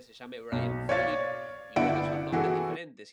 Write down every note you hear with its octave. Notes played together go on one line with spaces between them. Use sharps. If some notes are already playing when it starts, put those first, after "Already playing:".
B1
C#5 D5 F5 A6
G1 E4 D5 F#5 D7
E3 F#4 G#4 A4